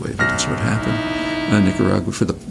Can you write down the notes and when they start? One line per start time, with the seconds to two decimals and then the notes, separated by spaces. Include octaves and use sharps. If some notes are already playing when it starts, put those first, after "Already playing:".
0.19 B1 F6 A#6
0.75 D#4 E4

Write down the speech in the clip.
way, but that's what happened. Uh, Nicaragua, for the